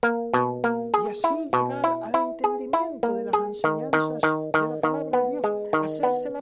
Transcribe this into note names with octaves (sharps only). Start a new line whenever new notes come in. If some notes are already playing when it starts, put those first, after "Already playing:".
A#3
B2
A#3
G#4
E4
B2
E4
E4
G#4
E4
A#3
G#4
D#3
D#3
D#3
D#3
D#3
B3
G#3
D#3
B3